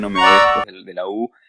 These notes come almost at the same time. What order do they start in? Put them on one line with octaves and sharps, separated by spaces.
C#6 A#5 F#5 D5 E6